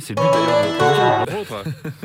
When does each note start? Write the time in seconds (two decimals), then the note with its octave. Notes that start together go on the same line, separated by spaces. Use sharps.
0.16 E3 C#4
0.33 E4
0.48 D4
0.63 E4
0.79 D3 F#4
0.89 C#3
1.00 B2
1.09 A2